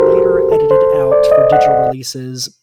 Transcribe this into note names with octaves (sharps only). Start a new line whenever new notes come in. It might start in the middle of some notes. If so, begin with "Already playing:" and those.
Already playing: F#4 G4 A4 A#4 C5
A4
C5
D5
D#5
F#5